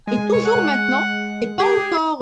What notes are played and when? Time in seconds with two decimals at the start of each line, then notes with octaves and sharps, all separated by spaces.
0.07 G#3 G#5
0.33 C#5
0.45 F#5
1.60 G4 G#4